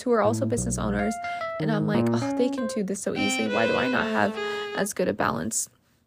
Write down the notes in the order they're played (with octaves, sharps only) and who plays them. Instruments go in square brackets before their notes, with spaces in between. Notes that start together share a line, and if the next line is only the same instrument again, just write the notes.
[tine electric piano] A2
B1
F5
F5
E5
D#3
A#2
C#4
C5
[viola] C4 G5
B4 C5
A3
G#4